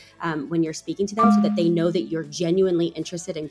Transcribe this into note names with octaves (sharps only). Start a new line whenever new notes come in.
G#3 D6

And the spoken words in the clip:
um, when you're speaking to them so that they know that you're genuinely interested and